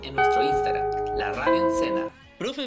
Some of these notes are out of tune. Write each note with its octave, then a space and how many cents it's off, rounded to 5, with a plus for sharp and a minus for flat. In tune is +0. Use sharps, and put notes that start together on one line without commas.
G#4 +0 F#5 +35
E4 +0 C5 +0 B5 +20